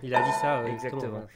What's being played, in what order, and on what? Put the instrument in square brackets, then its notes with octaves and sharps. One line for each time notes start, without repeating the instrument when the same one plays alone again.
[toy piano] E5 A5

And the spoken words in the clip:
Il a dit ça. exactement.